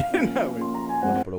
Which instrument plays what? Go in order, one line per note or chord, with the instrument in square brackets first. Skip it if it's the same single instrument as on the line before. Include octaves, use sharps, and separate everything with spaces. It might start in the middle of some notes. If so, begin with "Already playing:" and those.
Already playing: [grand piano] F5
F3 A#3 C#4
F3 A#3 C#4 C6
A#5
G#5
F3 G#3 C4 F#5